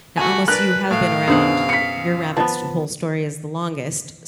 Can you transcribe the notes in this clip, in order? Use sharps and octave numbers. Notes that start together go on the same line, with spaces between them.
A3 F#4 G#5
A#4 B4 D5 F#6
A2 F5
F#2 B2 D4 G#4 C5 F#5
B6 C#7
F3 B3 A5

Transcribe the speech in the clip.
Now, Amos, you have been around. Your rabbit's whole story is the longest.